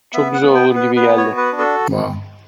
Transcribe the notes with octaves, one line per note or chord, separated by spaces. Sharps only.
B3 E5
F#5
B3
G5
B3
B4
B3 B4
C#5
F#4
B4
D4
A4